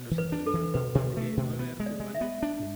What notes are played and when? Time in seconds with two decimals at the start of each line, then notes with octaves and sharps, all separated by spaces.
0.11 E3
0.18 B4
0.32 D4
0.46 A4
0.54 E3
0.74 B2 B4
0.95 B2
1.17 A3
1.37 B2
1.59 B3
1.80 G#3
1.86 D5
2.00 G#3
2.15 E5
2.21 B3
2.43 D4